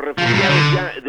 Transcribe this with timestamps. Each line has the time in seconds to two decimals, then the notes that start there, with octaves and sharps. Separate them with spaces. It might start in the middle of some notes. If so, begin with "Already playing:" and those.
0.18 F3
0.26 A#2
0.34 G2
0.41 G3
0.49 D3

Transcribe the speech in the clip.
refugiados ya,